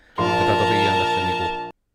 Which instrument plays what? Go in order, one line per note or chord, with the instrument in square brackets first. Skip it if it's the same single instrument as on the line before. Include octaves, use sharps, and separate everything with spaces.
[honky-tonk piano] A#1 C6 [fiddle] A#4 A5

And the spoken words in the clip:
Tätä tosiaan tässä niin kuin,